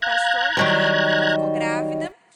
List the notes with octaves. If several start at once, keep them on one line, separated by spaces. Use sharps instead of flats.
F5 A#5 F#6 G#6
D#3 F#3 G3 D#5